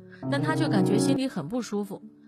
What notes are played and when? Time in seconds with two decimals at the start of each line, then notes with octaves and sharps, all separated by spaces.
0.23 C3
0.38 D#3
0.48 C#3
0.62 D#3
0.75 F#3
0.92 C#4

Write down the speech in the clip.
但他却感觉心里很不舒服。